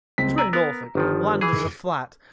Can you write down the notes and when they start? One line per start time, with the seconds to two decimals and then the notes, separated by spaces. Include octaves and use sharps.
0.18 C#2 C4 B6
0.38 D5 G#5 A#5 E6
0.53 B3 A#4
0.95 G1 D#3 F3
1.41 E3 G#4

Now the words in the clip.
Because we're in Norfolk, land of the flat,